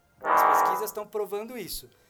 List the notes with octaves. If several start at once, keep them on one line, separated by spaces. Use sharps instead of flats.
E2 G#2 B2 D#3 E3